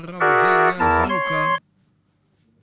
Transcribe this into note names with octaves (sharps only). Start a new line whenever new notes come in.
F#4 G#4 A#4 D5 E5 F#5
E2 E4 A#4 A5
C#5 C6